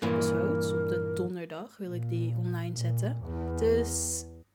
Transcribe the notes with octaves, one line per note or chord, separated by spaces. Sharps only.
G2 A#2 E3 A#4
A#2
A#2
E2